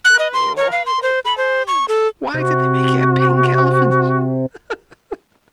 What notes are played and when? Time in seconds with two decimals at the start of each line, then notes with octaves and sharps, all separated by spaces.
0.05 F#6
0.19 D#5
0.33 C6
0.57 C#5
0.72 F5
0.86 C6
1.03 C5
1.25 B5
1.38 C5
1.67 C#6
1.88 A4
2.34 C3 F#4